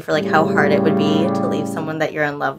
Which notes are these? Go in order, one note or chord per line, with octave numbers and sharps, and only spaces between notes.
A2 C#3 G3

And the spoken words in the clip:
for like how hard it would be to leave someone that you're in love